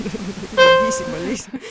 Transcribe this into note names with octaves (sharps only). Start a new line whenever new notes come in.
C5